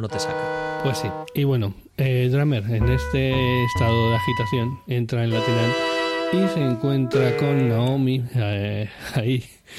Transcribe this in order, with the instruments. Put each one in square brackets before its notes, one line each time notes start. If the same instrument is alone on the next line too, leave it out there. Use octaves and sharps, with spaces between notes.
[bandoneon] D#3 [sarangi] B4
[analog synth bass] D2 [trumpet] B4
[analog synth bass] G1 [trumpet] B5
[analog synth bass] F#2
[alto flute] E4 [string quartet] G4 E5 B5 [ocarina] B4
[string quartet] D3 [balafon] G#4 [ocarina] A#4